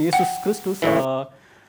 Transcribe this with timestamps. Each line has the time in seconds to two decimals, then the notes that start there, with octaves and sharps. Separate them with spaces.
0.13 F#5 G5
0.82 G#1 A2 E3